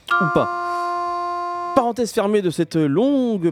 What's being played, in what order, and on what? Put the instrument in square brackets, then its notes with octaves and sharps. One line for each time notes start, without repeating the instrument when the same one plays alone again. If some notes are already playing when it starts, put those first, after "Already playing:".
[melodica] F4 [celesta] D6 F6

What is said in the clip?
ou pas. Parenthèse fermée de cette longue